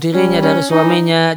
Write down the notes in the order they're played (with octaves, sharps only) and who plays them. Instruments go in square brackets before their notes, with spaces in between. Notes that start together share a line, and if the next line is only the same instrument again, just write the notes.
[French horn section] G3 [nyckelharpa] C#4
[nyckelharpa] C#4
[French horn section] E3 [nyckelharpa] D#4